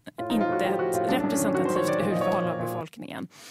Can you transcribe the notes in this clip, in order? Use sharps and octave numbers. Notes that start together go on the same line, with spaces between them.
A2 F4
F3 D#4
F4
A2 F#4
F3 G4
F3 F#4
A2 F4
F#2 D4
F#2 D4
C#4
D#3
D#3 F#4
F#2 C5
C#5
D#3 D5
A#2 D5
F3 D#5
C#5
F3
A#2
A#2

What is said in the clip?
inte ett representativt urval av befolkningen.